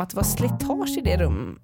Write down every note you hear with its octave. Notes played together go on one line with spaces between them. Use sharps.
F1 G#3
A#2 F3 G#3
C#4
D#2